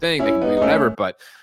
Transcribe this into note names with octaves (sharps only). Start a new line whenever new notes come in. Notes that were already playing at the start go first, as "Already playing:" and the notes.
C#4 E4
B3 D#4
D#4
A3 C#4